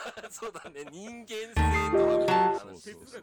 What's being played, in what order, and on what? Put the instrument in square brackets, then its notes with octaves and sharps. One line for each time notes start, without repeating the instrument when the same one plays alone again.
[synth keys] D#2 [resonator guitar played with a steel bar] D#3 A3
[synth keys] D#6 C7
F4 G4 D#5
[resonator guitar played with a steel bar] F#3 A5